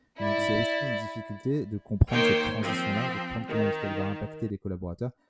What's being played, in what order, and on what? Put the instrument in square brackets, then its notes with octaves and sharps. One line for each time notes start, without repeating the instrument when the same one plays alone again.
[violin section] E4 [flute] D5
[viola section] D#3 A#3 C5 C#5 G5
F3 C4
D#3